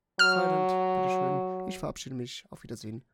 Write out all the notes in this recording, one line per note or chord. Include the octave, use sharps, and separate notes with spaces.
F#3 F6